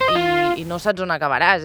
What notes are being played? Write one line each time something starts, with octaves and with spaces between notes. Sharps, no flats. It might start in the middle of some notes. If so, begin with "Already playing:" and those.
C5
D#5
F4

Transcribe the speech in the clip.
i, i no saps on acabaràs.